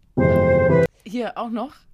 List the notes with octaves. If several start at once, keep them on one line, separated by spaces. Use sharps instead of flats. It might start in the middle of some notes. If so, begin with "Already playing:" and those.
G1 F2 C3 E3 G#3 C5
C3 E3 B4